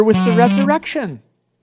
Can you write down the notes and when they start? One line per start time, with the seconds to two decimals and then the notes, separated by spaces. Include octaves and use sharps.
0.14 F#3
0.30 F3
0.46 G3